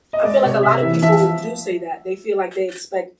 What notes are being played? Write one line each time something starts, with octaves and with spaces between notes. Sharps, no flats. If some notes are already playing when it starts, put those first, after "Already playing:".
D#5
G#3 D5
C3 C#5
C3 E5
E3 E5
F3 E5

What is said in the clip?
I feel like a lot of people do say that they feel like they expect